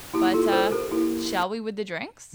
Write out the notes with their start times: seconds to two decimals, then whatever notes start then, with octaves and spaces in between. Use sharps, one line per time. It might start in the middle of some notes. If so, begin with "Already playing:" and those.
0.14 A#3 E4 G4
0.34 F4 A4
0.52 D4 A4 C5
0.72 G4 A#4
0.91 A#3 E4 G4